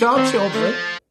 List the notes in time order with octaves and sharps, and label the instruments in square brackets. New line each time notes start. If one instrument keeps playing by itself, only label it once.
[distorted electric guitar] D#3 [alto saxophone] C4
[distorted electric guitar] F3 [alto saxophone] A3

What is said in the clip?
y'all children?